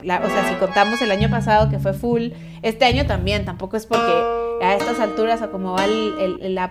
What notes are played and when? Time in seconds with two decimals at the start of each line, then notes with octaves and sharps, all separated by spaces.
0.15 F3 A3 B3 G4 C#5 E5
0.68 G#5 C#6
1.19 C#2 C#3 G3
1.59 C#2 C#3
2.12 E3
2.91 A1 D#2 A2 C3
3.93 A#3
4.80 D#4
5.78 D#4